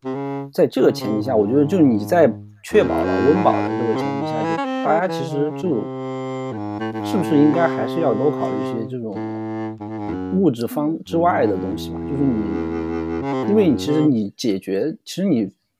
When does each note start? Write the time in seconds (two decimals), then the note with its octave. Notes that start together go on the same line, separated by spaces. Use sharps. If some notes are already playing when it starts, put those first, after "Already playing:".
0.05 C3
0.15 C#3
0.79 C#3
1.00 C3
1.22 G#2
1.33 F#2
1.43 G#2
2.72 E2
2.79 F#2
2.88 E2
3.04 F#2
3.36 G#2
3.45 A2
3.53 G#2
3.68 A2
3.95 C3
4.01 C#3
4.21 D#3
4.44 E3
4.58 C#4
4.65 C4
4.86 G#3
5.01 F#3
5.08 E3
5.29 D#3
5.51 C#3
5.63 A2
5.72 C3
6.52 A2
6.57 G#2
6.79 A2
6.93 A2
7.00 G#2
7.23 A2
7.54 C3
9.14 A2
9.80 G#2
9.89 A2
9.99 G#2
10.08 E2
10.11 F#2
11.09 F#2
11.29 G#2
11.51 F#2
11.72 E2
13.22 C#3
13.33 C3
13.44 A2
13.54 G#2
13.65 F#2
13.86 C3